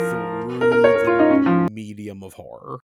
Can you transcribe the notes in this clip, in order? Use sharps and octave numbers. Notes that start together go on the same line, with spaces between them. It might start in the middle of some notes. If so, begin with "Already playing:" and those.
Already playing: F3 A#4
A#4
A#4
C#5
A#4
F4
D#4
C#4
F3